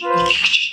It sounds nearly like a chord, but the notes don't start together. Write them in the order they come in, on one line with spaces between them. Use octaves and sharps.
F4 B4 C5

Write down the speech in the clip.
итгэгч